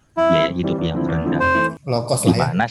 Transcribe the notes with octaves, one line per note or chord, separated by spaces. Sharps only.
F2 E4
E3 G3 C4
F2
E3 G3 C4
E2
D3 F3 C4 E4
E2
D3 F3 C4 E4
F1 C5
E3 A3